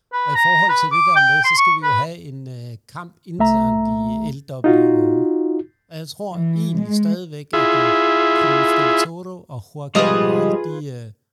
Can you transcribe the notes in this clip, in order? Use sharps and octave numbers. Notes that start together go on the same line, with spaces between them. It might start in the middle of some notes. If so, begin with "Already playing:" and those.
B4
A#5
B4
D6
G5
C6
C#6
B4
C2 A3 E5 A#5
D#4 F4 F#4
E3
G#3
E4 F4 G#4 E5
G#2 F3 G3 F4 G#4 B4 D5 D#5